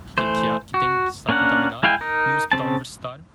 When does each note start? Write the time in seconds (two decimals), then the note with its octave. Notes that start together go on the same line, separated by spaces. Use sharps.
0.18 E3 A3 C5
0.74 F#4
1.29 A#3 C#4 D4 A#4 F#5
1.83 G#3 E4 F5 G5 G#5
2.01 D#4 A#4
2.52 C#3 G3 C4 A5